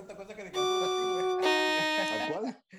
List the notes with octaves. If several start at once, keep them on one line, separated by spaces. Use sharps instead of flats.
F#4 D6
D#4